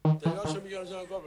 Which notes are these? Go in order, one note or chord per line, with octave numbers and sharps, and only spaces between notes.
D#3
E3
D#3